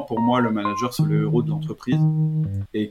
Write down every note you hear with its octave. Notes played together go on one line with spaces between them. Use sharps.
A#5
C6
D#3
D#3
G2